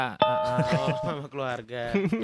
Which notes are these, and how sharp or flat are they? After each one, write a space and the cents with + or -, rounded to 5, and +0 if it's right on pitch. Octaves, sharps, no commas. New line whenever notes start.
D#5 +0 A5 +0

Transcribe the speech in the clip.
Ah, ah. Oh, sama keluarga.